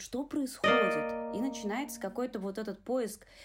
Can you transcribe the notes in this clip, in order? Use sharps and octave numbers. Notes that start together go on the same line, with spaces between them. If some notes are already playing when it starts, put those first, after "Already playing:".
A#3 D5 D#5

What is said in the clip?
Что происходит? И начинается какой-то вот этот поиск